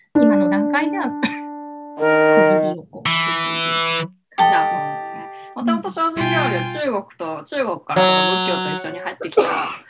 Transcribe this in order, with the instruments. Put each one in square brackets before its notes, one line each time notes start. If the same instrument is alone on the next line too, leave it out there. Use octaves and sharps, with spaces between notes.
[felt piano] D4
[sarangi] D#3 [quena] A#4
[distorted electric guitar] E3
[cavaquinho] G4 A4 D#5
[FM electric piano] B2 G3 [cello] F4 [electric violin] G5 G#5
[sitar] F#3